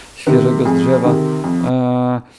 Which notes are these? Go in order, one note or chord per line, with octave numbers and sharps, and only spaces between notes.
C3 D#3 B4
F2 G#4
C3 D#3
F2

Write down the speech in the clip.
świeżego z drzewa. Eee,